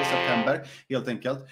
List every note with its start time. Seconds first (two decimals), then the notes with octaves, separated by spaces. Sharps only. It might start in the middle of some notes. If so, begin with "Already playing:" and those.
Already playing: F2 C3 F3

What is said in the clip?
i september helt enkelt.